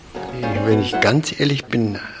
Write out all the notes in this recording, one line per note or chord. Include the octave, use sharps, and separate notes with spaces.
F#2 C#3
C#3
G3 G#3 C#4 F4 C5
C4 C#4 D5
B2
F#3 E4 C5 F#5